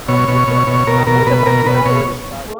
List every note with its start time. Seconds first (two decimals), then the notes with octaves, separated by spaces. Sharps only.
0.08 B2 C#5
0.28 B2
0.48 B2
0.67 B2
0.87 B2 A#4
1.07 B2 A#4
1.27 B2 B4
1.46 B2 A#4
1.66 B2 B4
1.85 B2 C#5